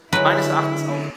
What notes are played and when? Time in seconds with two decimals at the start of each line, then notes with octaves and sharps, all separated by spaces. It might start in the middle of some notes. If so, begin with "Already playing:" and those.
0.13 D3 F#3 G#3 E4 B4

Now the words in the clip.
meines Erachtens auch